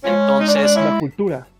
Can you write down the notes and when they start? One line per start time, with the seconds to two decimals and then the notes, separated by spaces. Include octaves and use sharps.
0.04 F3 G#3 C#4
0.40 D#4
0.48 D4
0.55 C#4
0.62 D4
0.76 C#4 E4